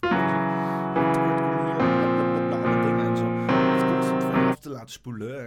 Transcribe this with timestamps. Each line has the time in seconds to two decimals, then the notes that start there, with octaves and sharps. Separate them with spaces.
0.03 F4
0.11 C#3 E3 F#3 F#4
0.96 C#3 E3
1.80 A#2 F3 C4
2.65 A#2 F3
3.49 C3 D#3 F#3 C4
4.34 C3 D#3 F#3